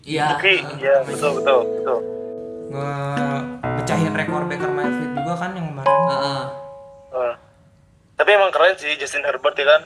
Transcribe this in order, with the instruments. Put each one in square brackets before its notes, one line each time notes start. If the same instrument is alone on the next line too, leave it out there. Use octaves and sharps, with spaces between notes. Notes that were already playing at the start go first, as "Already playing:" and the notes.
[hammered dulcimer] A2 B3 A4
[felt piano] B3
B1
G#2
F3
F#4
B3
F5
[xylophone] C#5 G#5 B5 C6